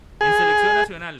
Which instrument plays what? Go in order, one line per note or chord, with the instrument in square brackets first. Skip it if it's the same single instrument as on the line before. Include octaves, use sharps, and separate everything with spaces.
[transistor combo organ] G#4